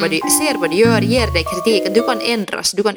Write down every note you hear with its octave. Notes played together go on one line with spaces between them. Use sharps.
D4 F4 G5 G#5 C6
A#2 F3 A#3 C#4
D#2 C3 C#6
D#5 E5 C#6 D6
D#4 F#4 B4 C5 D#5
E4 C#5 E5 D6